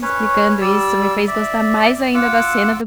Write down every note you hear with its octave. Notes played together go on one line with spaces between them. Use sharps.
C#4 B4 C#5
G3 D5 E6
D5 E5
F4 F#5 D6 E6